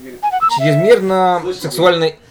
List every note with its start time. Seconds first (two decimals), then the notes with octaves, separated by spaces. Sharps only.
0.23 G#5
0.32 F#5
0.41 E6
0.50 A#5
0.60 E5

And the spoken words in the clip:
чрезмерно сексуально